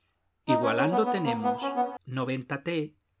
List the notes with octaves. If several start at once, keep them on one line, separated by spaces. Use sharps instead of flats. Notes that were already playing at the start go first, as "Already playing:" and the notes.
D#4
C#4
C#4
B3
B3
A#3
B3
C#4
B3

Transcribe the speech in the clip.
Igualando tenemos 90t